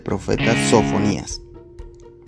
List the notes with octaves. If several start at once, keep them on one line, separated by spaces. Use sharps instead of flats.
C#3 G#3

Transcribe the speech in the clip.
profeta Sofonías.